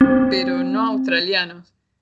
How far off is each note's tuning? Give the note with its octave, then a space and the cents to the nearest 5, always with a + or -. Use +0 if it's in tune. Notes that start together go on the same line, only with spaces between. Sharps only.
C4 +5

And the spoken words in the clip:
pero no australianos.